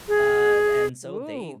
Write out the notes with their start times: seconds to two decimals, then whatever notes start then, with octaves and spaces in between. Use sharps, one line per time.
0.08 G#4